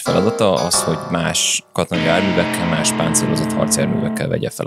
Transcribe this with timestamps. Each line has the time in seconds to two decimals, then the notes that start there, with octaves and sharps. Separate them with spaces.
0.06 D#3 G#3 A#3 C4 E4 F4
0.57 G#4 F#5 D6 D#6
0.73 G2 E3 F3 D#4 F#4 A5
1.95 A3 D#4